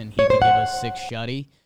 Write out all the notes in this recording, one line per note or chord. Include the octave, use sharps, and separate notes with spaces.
C#5
C5
F#5